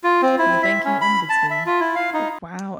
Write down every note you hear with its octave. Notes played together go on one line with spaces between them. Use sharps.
F4
C4
E4
E5
C#4
B5
A5
E5
F4
E4
F5
D#4